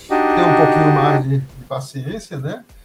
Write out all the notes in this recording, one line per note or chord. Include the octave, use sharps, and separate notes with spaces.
D4 D#4 F#4 G4 D#5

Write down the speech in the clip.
ter um pouquinho mais de, de paciência, né?